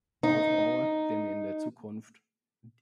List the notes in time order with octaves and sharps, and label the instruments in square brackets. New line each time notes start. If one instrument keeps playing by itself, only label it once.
[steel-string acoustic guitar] D#4